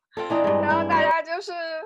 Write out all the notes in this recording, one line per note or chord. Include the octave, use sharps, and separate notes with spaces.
C4 F4 A4
E3 D4 D#4
G2 G#3
E4
F#4 C5 D5 F5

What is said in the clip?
然后大家就是。